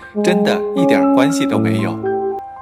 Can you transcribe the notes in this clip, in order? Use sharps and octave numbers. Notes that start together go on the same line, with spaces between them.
G#3
C#4
A2
G4